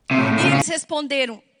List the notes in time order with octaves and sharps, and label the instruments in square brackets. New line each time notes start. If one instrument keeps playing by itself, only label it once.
[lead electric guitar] C3
A2
A2
C3
C#3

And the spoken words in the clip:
E eles responderam: